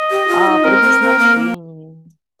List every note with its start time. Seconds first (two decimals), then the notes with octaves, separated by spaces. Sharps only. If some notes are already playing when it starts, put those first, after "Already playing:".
Already playing: D#5
0.11 G4
0.28 F4
0.47 D#4
0.64 C4 A#4
0.82 C4
1.01 C4
1.19 A#3